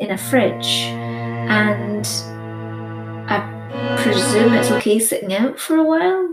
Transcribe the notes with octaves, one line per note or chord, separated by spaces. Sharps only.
A#2
A2 E3
A#2 B3 C#4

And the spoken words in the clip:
in a fridge. And I presume it's okay sitting out for a while.